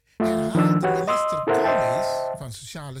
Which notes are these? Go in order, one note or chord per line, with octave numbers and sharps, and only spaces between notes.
A3 F4 E5
D#3 F3 D4 E6
F#4 G4 B4 C#5 F#5
D#5 C6 D#6 E6
E4 A4 A#4 C5 E5 F#5
C5 D#5 E5 G5 A5